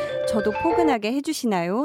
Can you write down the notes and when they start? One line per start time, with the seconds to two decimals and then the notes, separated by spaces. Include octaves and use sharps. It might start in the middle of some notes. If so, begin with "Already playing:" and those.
Already playing: D5
0.09 C5
0.24 C5
0.39 G6
0.55 A5
0.70 A#4 F5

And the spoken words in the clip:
저도 포근하게 해주시나요?